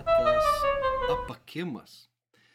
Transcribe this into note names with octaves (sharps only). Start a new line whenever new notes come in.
E5
D#5
D5
C#5
C5
B4